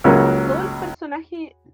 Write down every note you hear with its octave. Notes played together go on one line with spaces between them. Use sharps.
C#2 C#3 F#3 A#3 C#4